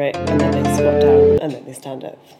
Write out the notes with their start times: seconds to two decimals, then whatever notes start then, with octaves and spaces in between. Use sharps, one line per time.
0.14 F2 C3 F3 G#3 D4 A4
0.27 E3
0.39 E3
0.52 F3
0.65 F3
0.78 D3